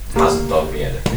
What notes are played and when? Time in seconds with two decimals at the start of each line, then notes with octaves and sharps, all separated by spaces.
0.16 A#3 G4